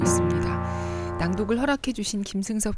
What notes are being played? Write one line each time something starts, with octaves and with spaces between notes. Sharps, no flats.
F2 A#2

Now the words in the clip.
있습니다. 낭독을 허락해 주신 김승섭